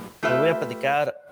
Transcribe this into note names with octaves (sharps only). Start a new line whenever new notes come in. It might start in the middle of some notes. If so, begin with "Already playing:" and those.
A3 F4 G4 B4 E5